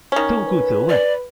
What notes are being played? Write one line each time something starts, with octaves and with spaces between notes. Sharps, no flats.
D#3 C#4
B4
D5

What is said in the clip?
窦固责问